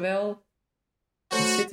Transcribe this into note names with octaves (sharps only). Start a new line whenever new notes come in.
A3 F#4 C5 C#5